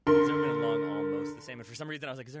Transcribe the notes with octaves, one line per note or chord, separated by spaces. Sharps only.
D3 A#4 C6